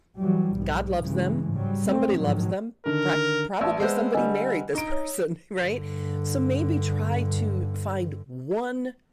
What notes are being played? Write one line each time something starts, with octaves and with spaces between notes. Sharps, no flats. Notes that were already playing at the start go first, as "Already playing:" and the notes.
E3 F#3 G3
B1 G#2
G2 C#3 E3 G#3
G#2 F#3 G3
F#3 G#3 A3 C4
G#2 B2 D#3 F3 F#3
D3 D#3 A#4
A1 D5 E5 A5 E6
G#3 B3 C5
D3 G3 B4 D#5 G#5
D#4 D7
C#5
G2 D3